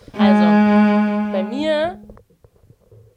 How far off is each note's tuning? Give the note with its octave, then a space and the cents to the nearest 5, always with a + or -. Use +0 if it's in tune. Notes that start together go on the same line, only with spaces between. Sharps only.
G#3 +10